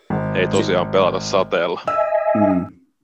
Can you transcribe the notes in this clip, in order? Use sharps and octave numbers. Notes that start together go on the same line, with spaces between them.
G#1
D#5 E5 G#5 E6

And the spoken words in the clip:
ei tosiaan si- pelata sateella. Mm.